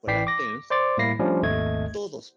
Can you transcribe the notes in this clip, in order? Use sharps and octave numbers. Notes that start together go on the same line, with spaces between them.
A1 E3 D5 G5 B6 C7
D6 A#6
C5 D5 C6 D6 A6
A2 G3 A#3 E4 A#6 C7
F3 G3 A3 C#4 D4
G#1 D#2 A3 D#5 G#6